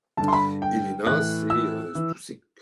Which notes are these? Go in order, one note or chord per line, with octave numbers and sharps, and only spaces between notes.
G2 D3 A5
C6
B5
G5
A2 E3 F#6
E6
E3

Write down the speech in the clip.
Et l'ENA, c'est euh, tous ces,